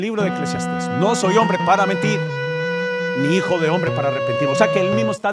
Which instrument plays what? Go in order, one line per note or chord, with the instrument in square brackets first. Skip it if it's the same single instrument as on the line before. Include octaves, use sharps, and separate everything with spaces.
[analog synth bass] F3 [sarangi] B3
[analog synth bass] F#3
F3
[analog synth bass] F3 [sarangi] A#4
[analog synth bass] F3
F3
F#3
[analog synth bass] F3 [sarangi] B4
[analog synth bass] D#3
[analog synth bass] C#3 [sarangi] B4
[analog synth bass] D#3
F3
F#3
F3
F#3
F3
F#3
F3
D#3
[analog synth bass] B2 [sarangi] C#5
[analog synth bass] F3
D#3
C#3
B2